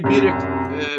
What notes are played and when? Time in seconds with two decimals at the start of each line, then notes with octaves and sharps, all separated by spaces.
0.04 C2 F#2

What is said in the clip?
берег э,